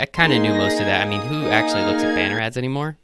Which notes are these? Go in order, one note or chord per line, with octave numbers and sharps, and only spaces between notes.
A#3 D#4 G#4 C6
A#6
G#6
D#6
A#3 D#4 G#4 D#6
F6
G#6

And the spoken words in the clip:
I kind of knew most of that. I mean, who actually looks at banner ads anymore?